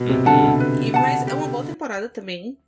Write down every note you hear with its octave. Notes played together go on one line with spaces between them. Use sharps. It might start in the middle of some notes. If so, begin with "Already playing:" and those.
Already playing: B2
C3
D3 F#5 A5
C3
B4
F#5 A5
G4